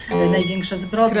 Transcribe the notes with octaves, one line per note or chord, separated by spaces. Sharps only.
F2
C#6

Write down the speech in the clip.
e, największe zbrodnie.